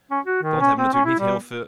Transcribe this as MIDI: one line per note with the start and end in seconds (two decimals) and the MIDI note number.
0.11 0.20 61
0.25 0.39 66
0.43 0.58 51
0.61 0.72 61
0.78 0.91 60
0.94 1.03 61
1.06 1.19 64
1.19 1.35 55